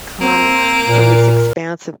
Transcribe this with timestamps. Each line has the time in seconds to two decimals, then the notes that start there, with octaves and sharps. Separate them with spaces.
0.21 A#3 C4
0.87 A#2 A#4